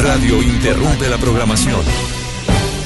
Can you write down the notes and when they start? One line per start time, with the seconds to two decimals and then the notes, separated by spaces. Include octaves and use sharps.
0.05 D3 C4
0.15 C3
0.25 D3
0.47 D3 C4
0.58 C3
0.67 B2
0.75 C3
0.90 B3
1.20 C4
1.35 A2
1.45 A2 A3
1.55 B2 F#3
1.66 A2 G3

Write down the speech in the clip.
Radio interrumpe la programación.